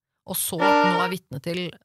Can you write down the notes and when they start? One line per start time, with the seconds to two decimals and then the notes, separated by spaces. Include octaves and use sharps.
0.60 D4 A#4